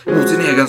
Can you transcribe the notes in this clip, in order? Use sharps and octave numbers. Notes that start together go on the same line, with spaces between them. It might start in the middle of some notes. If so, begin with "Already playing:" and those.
F3 G#3 C#4 F#4